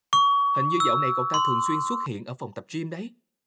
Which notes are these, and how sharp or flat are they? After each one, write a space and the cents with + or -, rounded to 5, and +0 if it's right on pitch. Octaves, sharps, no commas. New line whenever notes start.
C#6 +30
E6 -10
C6 -15